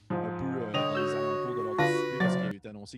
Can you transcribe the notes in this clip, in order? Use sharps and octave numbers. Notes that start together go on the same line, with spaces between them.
G#2 F3
D3 C#5 D#5 G5 D#6 F7
F#4 E6 G6
D3 D4 F4 B4 A#6
F#1 F#3 D5 A6